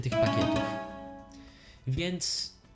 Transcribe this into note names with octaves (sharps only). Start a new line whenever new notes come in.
E4
C#4
D#4
C#4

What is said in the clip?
tych pakietów. Więc